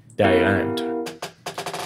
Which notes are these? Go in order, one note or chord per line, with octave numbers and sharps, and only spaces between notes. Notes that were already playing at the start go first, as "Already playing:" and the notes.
B3 E4 G4 A#4 F5